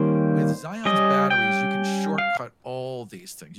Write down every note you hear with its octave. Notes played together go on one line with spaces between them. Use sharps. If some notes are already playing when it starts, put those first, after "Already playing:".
Already playing: D#3 G3 A#3 C#4 C5
G3 C#4 D#5
G5
F5